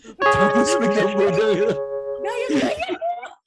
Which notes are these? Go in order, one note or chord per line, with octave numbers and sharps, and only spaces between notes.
G#4 C#5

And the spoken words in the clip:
tapos biglang budang Gaya, gaya!